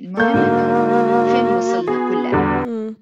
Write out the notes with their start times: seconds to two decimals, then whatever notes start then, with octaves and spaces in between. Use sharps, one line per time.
0.17 A#3 A4 C#6 G6
0.34 G#2 D3 F#4
1.88 B3 G#4
2.32 E2 D3 G3